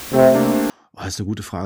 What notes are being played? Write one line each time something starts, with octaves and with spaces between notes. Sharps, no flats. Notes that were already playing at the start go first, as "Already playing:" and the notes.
C3 A3 C4
A#3 D4